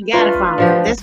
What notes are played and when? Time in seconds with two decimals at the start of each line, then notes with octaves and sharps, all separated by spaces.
0.13 A3 D4 F4 B4
0.58 D3 F3 G4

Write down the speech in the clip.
got a phone. That's